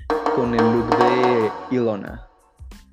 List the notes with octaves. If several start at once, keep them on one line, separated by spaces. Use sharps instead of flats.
D#3
D#3
D#3
D#3
F#3
F3
F#3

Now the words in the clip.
con el look de Ilona.